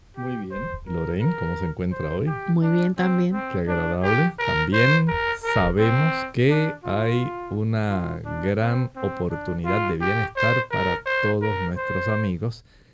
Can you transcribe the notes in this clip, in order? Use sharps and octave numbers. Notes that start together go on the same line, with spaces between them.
G4
C5
A#4
A#4
C5
G4
D4
C4
C4
D4
G4
A#4
C5
A#4
A#4
C4
D4
F4
F4
D4
C4
C4
D4
F4
G4
C5
A#4
C5
A#4
C5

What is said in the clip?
Muy bien. Lorraine, cómo se encuentra hoy? Muy bien también. Qué agradable. También sabemos que hay una gran oportunidad de bienestar para todos nuestros amigos